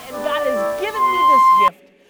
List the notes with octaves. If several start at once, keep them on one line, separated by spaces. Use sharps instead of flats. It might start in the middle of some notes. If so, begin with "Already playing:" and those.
B3 D4 G4 D5
A3 E4 G4
B3 F#4 C6